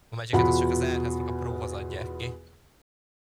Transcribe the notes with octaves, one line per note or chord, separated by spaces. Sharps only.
E2 B2 F4 F#5 B5